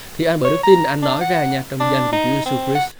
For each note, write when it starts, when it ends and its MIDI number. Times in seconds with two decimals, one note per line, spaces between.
0.44 0.61 73
0.63 0.91 82
1.02 1.17 62
1.21 1.57 78
1.80 2.07 62
2.13 2.41 63
2.46 2.71 60
2.75 2.84 78